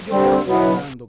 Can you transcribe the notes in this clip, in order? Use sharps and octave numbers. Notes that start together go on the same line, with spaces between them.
D3 G3 C4
B2 F#3 B3 E4